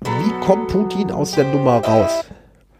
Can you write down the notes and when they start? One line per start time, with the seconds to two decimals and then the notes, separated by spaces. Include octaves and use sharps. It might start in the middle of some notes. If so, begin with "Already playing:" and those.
0.05 F#3 B3 A4
1.33 G4 C5
1.83 E4 G4 D#5 E5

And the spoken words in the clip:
wie kommt Putin aus der Nummer raus?